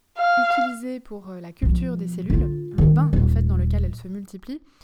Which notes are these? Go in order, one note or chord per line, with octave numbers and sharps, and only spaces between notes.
F5
B2 F3
D3 F4
D#3 G3
D#1